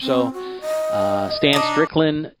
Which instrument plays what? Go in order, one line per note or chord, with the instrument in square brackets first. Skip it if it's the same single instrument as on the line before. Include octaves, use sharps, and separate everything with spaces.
[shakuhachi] C4
F#4
D#5
[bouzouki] D4 D#4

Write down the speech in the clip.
so. Uh, Stan Strickland